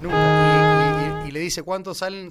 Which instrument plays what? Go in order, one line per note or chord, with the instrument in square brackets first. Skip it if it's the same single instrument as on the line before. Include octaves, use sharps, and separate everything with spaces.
[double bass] D#3 [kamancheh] G#4